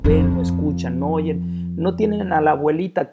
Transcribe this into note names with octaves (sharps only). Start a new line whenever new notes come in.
F2 F3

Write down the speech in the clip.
ven, no escuchan, no oyen, no tienen a la abuelita